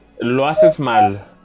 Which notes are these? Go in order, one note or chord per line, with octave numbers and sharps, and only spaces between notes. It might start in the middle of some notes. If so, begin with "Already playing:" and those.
D#5
F#5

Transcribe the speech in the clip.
lo haces mal